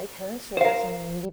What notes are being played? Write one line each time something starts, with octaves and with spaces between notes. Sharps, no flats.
A#4 C5 F5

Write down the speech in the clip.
ikke havde en sweater, som lige